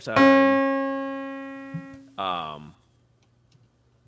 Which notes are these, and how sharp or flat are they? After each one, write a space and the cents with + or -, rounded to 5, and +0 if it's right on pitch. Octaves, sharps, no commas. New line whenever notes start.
C#4 -35